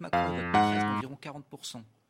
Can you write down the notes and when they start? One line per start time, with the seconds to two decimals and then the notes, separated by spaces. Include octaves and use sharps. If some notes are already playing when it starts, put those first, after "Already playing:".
0.13 F2 F5
0.54 G#2 F#5